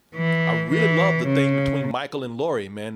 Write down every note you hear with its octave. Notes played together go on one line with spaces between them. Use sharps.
E3
E3
C#3